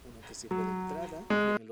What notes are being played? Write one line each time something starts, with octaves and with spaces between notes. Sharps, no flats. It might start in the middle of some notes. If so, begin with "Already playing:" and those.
F#3
G#3